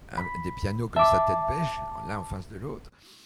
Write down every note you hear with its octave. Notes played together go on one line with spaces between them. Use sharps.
B5
E5 A5 D6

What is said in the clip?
des pianos comme sa tête beige, l'un en face de l'autre.